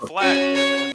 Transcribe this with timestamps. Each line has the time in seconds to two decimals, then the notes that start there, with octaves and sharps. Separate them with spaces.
0.20 C#4 F#4
0.54 C#5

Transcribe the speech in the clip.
flat and and